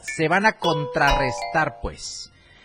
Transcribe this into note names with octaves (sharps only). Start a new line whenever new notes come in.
A6 C#7 D7
B4 B5
D5 F5 G#5 A#5 B5
F5 G5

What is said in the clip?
Se van a contrarrestar, pues.